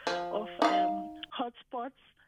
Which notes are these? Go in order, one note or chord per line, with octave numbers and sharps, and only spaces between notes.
F3
D#4 F5